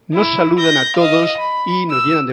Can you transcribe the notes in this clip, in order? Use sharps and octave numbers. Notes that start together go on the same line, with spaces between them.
E4
G6 A#6
D#5 F5
B5
E6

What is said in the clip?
nos saludan a todos y nos llenan de